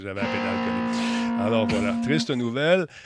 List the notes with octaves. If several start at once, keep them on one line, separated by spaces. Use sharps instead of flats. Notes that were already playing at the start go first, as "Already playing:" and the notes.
A#3 C5